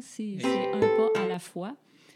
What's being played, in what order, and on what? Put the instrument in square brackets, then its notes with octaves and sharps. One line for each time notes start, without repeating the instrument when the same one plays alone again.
[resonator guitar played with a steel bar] C4 G4 B4
[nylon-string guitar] A4
[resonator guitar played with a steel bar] F3 A4